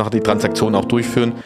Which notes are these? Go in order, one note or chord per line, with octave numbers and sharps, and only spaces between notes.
A2 A3
A#3
E3 A3
A#2 C4
A#2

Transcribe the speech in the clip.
nachher die Transaktion auch durchführen.